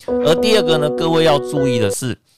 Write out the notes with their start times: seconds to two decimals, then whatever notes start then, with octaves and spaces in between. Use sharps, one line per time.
0.08 B3
0.38 B3
0.67 F#4
0.97 F#4
1.27 F#4
1.57 B4